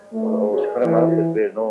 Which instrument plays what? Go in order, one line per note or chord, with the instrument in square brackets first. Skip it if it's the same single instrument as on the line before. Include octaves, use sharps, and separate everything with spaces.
[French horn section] A3
G#4
E3